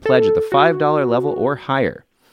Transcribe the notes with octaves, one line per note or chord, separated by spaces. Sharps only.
A4
F#4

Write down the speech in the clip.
pledge at the $5 level or higher.